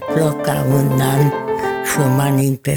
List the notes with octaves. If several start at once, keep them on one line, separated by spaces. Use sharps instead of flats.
C5
D3 A3 C4 D5
C5
D5
C5
F3 A3 C4 C5
C5
G4
A4
C3 A3 C4 C5
A4
G4
C3 G3 D4 G4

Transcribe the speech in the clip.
plocka undan så man inte